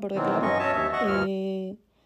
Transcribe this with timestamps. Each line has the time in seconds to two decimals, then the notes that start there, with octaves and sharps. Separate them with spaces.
0.16 B2 D#3 E3 F#3 C4
0.43 G2 F#3 C#4 D#5 C#6
0.59 C#5 D#5 E5 A5
0.73 D#2 E5
0.93 D#5 F#5 C#6
1.08 D2 G2 A#2 F6